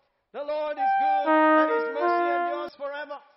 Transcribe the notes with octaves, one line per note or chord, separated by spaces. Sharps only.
G5
D#4
A#4
F4